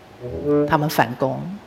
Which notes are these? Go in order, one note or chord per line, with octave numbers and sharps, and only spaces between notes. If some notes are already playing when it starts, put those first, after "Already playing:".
B2
E2
F#2
D3